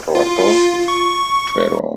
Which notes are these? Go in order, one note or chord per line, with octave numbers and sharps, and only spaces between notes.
F4
C#6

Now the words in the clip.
a robar todo. Pero